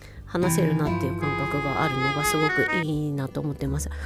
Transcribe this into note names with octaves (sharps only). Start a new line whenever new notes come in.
C3 E3
F3 E4 F4
G#4
F#4
D#4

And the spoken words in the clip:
話せるなっていう感覚があるのがすごくいいなと思ってます。